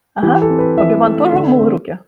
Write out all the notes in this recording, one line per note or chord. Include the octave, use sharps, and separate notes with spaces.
E3 G4
A4
C4
B4
E3 E5
A3
D3
C4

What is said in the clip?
Ага. Обиван тоже умыл руки?